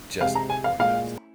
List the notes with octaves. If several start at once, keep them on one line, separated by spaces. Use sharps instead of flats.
C3 G#3 F5
A#5
G#5
F5
A#2 G#3 F5